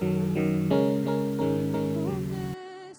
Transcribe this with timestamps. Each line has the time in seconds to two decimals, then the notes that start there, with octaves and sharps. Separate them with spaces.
0.01 F#2 D#3 F#3
0.35 F#2 D#3 F#3
0.70 C#3 G#3 C#4 A#4
1.04 C#3 G#3 C#4 A#4
1.39 G#2 D#3 G#3 C#4 A#4
1.74 G#2 D#3 G#3 C#4 A#4
2.07 D#2 C#3 F#3